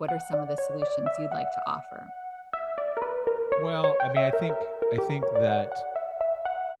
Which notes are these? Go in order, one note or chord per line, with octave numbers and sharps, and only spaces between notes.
F#5
D5
C#5
D5
E5
F#5
E5
D5
A#4
B4
A#4
C#5
C#5
G5
E5
A#4
A#4
A#4
G4
A#4
C#5
D5
F#5
F#5
E5
E5
F#5